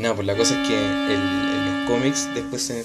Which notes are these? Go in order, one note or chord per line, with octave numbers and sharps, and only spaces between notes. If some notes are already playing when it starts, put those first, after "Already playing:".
C#4 D5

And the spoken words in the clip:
nada, pues la cosa es que en los cómics después se me